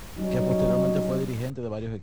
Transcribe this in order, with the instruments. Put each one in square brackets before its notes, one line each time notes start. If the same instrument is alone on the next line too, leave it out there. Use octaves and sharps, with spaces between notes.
[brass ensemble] F#3 G3 C#4 D#4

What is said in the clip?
Que posteriormente fue dirigente de varios equipos.